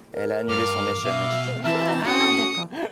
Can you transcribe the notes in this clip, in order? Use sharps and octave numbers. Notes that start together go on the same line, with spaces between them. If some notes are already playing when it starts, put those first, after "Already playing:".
A#4
G2 F5 D6 F6
B2 E5 F5
E3 C4 E5 A5
C#4 E4 F#4 A4 D#6 C#7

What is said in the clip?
Elle a annulé son mèche à mèche. Ah, d'accord.